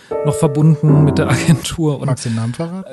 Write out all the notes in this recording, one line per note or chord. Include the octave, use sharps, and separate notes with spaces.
A4 D5 D#5
F#2 A2 G3 A3 C4 E4
A1